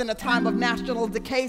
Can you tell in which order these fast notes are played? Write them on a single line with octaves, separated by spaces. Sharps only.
G3 C4 F#3 E4 G4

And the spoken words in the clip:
in a time of national decay,